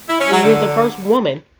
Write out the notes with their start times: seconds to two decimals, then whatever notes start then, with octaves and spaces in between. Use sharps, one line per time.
0.08 E4
0.20 C#4
0.31 F#3
0.43 D3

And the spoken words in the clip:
You ain't the first woman